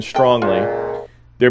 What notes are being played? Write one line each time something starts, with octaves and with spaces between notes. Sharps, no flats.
D#3 A4 G5
C#2 A#2 F4